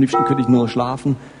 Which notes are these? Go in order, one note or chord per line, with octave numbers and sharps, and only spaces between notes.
F4 A#4 G5 E6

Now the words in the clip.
liebsten könnte ich nur noch schlafen.